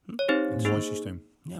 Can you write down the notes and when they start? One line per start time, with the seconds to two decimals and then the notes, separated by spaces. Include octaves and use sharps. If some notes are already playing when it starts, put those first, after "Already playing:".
0.19 C#5
0.28 C4 D#4 G4 C5
0.65 A#3 D#4 G#4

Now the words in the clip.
Mooi systeem. Ja,